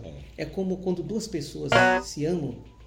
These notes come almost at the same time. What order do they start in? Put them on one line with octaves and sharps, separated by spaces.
A#3 F#3 B3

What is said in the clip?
É. é como quando duas pessoas se amam